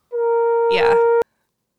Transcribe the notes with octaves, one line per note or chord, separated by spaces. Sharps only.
A#4
A#4